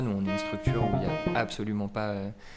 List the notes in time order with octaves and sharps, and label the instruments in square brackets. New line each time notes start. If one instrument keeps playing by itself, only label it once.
[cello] D#4
[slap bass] C3 [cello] F4
[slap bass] A#2
C3
[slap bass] D#3 [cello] D#4
[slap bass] F3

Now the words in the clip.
Nous, on est une structure où il n'y a absolument pas euh,